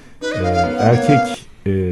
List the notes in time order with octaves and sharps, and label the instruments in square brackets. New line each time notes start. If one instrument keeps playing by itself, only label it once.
[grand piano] D#4 [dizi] B4
[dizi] D#5
[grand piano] C#4 [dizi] F5
[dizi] F5
[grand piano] B3
[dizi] F#5
[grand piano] A#3 [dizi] C#5
[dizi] F5